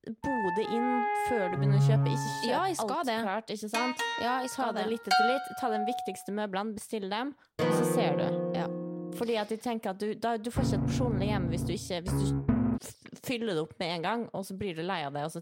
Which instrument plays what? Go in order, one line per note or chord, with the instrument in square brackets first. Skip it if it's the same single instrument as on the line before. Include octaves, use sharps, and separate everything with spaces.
[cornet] A5
G#4
[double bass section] C#3
[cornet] A5
[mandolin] D#4
A#4
F#5 F6 G6
[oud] D#3 F3 B3
[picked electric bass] A1 E2 A#2 C#3
C#2 C#3
C2 A2 A3 B3